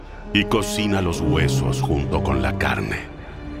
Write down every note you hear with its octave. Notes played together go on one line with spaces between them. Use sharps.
G#3
C2 C#3
G2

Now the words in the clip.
y cocina los huesos junto con la carne.